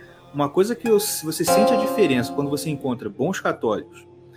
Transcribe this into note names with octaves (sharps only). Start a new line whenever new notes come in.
G#5
F3 C4 C#4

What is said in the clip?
Uma coisa que eu, você sente a diferença quando você encontra bons católicos